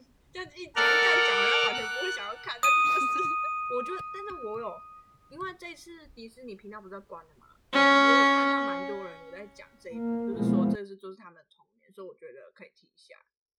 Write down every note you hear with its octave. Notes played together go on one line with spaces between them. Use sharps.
A4 A#4 D5 F#5 F6
F#6
D#6 D#7
C#4
A#3
B2 E3 F3 G#3 A#3 B3